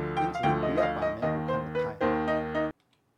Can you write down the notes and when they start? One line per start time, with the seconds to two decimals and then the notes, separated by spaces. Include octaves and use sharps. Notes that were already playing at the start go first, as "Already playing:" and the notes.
Already playing: D2 D3 F3
0.17 G5
0.35 F5
0.43 D2 D3 F3 G5
0.63 D#5
0.77 D#5
0.82 F5
1.02 D#5
1.22 D#2 D#3 D#5
1.48 C5
1.75 B4
2.01 D#2 D#3 C5
2.28 D#4
2.55 D#4